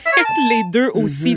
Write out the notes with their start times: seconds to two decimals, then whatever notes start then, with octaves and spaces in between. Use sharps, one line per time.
0.06 E5
0.12 C#5
0.19 A#4
0.25 A5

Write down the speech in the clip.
être les deux aussi.